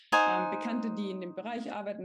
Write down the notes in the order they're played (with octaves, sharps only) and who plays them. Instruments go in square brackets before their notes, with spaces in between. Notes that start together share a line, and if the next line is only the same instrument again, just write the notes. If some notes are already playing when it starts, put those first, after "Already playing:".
[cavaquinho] D#4 C5 F#5 G#5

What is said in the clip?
ähm, Bekannte, die in dem Bereich arbeiten.